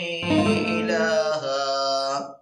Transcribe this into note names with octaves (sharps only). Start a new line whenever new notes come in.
F3
D#4
F4
A3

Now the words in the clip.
إلها